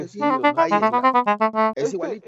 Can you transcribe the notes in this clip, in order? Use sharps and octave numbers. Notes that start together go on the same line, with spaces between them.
D4
C4
D4
E4
G#3
A3
B3
C4
B3
G#3
A3
A3